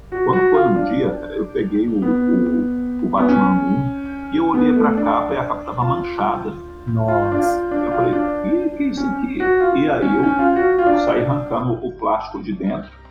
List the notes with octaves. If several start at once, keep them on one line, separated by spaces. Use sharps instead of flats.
F#4
F#4
F4
D4
B3
B3
C#4
B3
A3
D4
F4
F4
D4
F4
D4
F4
D4
C#4
F#4
F4
C#4
C#4
F4
F#4
F4
D4